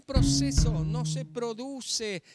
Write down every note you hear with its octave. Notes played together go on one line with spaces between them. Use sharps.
C#3
D#3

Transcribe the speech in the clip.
proceso, no se produce